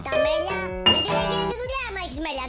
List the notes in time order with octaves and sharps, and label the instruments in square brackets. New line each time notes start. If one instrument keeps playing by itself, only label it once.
[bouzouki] D5 D#5
F#3
[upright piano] F7
[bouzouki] E3 G3 D4